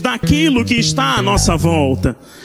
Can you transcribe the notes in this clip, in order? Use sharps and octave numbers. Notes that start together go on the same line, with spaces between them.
E3
G2
D#3
B2
G1
F#2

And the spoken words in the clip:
daquilo que está à nossa volta.